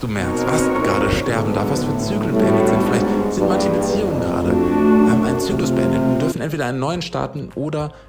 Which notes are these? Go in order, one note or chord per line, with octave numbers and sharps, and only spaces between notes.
B2 C4 D#4 F#4 A#4 C#5
A#2
G#2 D3 F#3 B3
A2
A2 G3 B3 D4 F#4
G#2
G2 E3 G3 A#3 D#4 G#4
F2
A3 D4 F#4
F#2
C3 A3 C4 F4